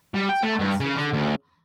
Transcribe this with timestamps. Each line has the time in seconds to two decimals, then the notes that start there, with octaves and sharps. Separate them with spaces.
0.14 G3
0.29 G5
0.43 A3
0.59 G2
0.80 C#3
0.96 D3
1.13 D2